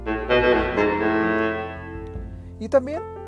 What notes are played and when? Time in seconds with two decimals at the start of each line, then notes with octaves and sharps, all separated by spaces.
0.06 A2
0.29 B2
0.42 B2
0.53 A2
0.77 G#2
1.00 A2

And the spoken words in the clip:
o derecho. Y también